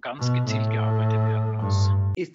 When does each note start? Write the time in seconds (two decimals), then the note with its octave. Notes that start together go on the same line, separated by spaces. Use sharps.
0.19 B2
0.47 A2
1.59 G2